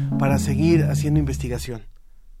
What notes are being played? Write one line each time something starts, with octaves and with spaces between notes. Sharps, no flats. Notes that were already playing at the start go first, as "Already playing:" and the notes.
Already playing: C#3
A3 C#4
F#3
F2 F3 G#3
D3
C#2